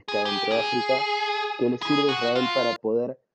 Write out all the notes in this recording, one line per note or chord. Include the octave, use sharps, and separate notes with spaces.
G#4
G4
G#4
G#4
F#4
F4